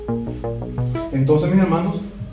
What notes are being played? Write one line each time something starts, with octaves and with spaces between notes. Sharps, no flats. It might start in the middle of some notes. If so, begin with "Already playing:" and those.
Already playing: G#4
A#2
B1
A#2
B1
B2
E4